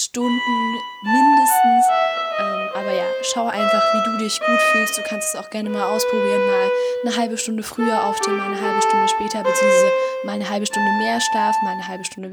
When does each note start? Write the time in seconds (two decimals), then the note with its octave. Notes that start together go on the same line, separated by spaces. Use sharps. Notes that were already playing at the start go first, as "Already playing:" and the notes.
0.22 B5
1.05 A5
1.48 F#5
1.89 E5
2.32 D#5
2.73 C5
3.57 E5
4.42 D#5
5.67 B4
7.78 A4
8.20 G4
8.61 A4
9.45 C5
10.71 A5
11.14 A5